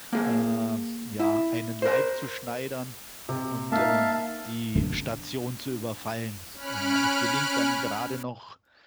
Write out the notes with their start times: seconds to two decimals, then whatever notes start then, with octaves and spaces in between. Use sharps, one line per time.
0.13 A#3 G#4
1.20 E4
1.82 A#4 C5
3.29 C3
3.72 A#3 D#4 E5 F5 A5
4.75 B3 D4
6.54 C#4 B5 F6 F#6 D7